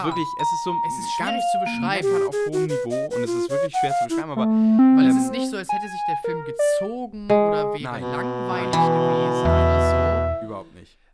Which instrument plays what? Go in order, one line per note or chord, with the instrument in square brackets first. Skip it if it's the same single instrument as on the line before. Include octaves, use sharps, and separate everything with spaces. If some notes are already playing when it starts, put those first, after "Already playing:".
[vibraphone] B5
A#5
F5
A#3
[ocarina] G4
G#4
F#4
B4
D#5
B4
F4
C#5
F#5
F5
E4
[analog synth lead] A3
C4
G#5
A#4
D5
[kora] G#3
[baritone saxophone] B2
[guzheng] E3
[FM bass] E2 [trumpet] E5